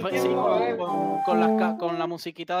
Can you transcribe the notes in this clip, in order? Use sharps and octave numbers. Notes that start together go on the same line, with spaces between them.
B2 F#3 C#4 F#4
F#2 A#2 D4
D3 E3 G3 G5
A3
F4